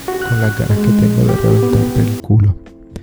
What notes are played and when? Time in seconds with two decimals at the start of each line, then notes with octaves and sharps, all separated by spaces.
0.08 F#4
0.22 F#6
0.70 G#3
1.29 G4
1.63 B3